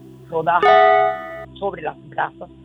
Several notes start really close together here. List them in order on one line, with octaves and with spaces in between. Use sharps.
G#4 F#5 E5